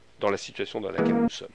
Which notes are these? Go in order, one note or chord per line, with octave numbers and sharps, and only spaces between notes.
E3 G#3 A#3 B3